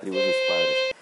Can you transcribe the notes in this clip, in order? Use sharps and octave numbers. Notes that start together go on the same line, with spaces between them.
C5